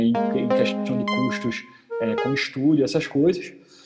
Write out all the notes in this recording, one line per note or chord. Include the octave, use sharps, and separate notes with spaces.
G#3 A#3
C4
C6
A#4
G#4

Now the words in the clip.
Em, em, questão de custos é, com estúdio, essas coisas.